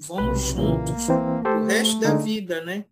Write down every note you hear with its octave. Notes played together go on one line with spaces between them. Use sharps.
B1 C3 B4
A#2 C#3 E3 A#3
E3 C4
A3 G4 A4 C5
D3 G#3 D#4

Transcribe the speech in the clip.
Vamos juntos o resto da vida, né?